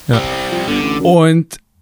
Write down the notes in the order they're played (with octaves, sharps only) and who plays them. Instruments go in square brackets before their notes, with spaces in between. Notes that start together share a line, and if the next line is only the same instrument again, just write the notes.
[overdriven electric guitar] G3 C4
[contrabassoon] F3
[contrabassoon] G1 [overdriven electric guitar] D3
[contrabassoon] A1
F#2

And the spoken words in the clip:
Ja. Und